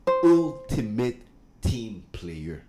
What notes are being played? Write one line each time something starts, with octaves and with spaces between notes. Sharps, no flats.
C5